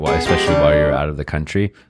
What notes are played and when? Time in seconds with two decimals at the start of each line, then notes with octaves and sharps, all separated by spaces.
0.06 B3 G#4
0.25 F3 G#3 B3 G4
0.46 C#3 G3 D4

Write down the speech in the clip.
Why, especially while you're out of the country.